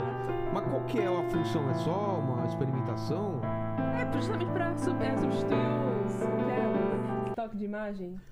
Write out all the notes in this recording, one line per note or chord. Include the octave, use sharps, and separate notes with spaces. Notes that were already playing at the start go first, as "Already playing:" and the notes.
Already playing: B2 G4
G4
F4
E4
B2
F4
A2 F4
E3
A2
E3
A2
E3
A2 E4
E3 C4
A2 B3
E3 D4
A2 C4
A3
E3 G3
G3
B2 A3
G3
B2 A3
B3
A3
G3
B2 A3
G4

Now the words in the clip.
Exato. Mas qual que é a função? É só uma experimentação? É, justamente pra sub- é, substituir os. Como que é? Os estoques de imagem.